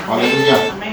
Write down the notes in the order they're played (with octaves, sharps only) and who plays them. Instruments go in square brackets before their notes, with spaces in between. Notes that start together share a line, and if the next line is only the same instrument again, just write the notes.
[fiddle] A4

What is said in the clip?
Aleluya.